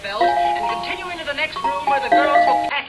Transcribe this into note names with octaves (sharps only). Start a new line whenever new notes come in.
F4 C#5 F5 G#5
F5
G#5
A#5
C#6
C#6
A#5
G#5
D#4 C#5 F5
D#5
F5
G#5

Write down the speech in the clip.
belt and continue into the next room where the girls will pack